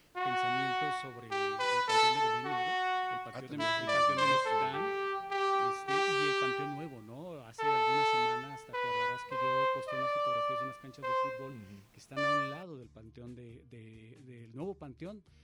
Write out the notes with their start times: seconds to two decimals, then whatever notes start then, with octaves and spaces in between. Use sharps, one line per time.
0.16 F#4
1.31 G4
1.59 B4
1.88 A4
2.16 A4
2.45 F#4
3.59 E4
3.88 D5
4.17 C5
4.45 A4
4.74 G4
5.31 G4
5.88 G4
7.60 A4
8.74 B4
9.31 C5
9.88 D5
11.03 C5
12.17 D5